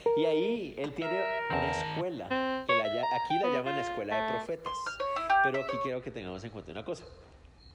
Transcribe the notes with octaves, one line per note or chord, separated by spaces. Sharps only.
A#4
A#4 E5
E2 D#3 C4 A5
C4
C#5
E5
A#5
G5
B3
F4
A3
C6
F6
C#5
E4
G4
E5
C#5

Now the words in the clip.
Y ahí él tiene una escuela que aquí la llaman la escuela de profetas. Pero aquí quiero que tengamos en cuenta una cosa.